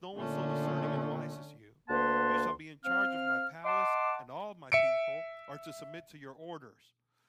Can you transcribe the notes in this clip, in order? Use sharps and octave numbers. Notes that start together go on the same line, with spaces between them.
A#2 D3 A3 C#4
D2 A#3 B4 F#5 A5 C6
C4 F5 F6
D#5 F#5 A5 C6 D6
E5 C#7 D7